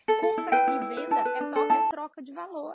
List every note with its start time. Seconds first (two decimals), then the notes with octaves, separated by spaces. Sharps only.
0.08 A4
0.23 A4
0.38 E4
0.52 B4 G5
0.68 E4
0.82 E4
0.97 B4
1.11 E4 A5
1.25 B4
1.41 D4
1.56 A4
1.70 E4 A5